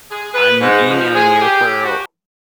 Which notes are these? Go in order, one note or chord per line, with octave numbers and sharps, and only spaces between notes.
G#4
B4
G#2
F3
G#4
G4
F#4